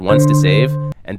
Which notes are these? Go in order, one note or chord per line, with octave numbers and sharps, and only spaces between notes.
D3 C5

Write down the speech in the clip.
wants to save and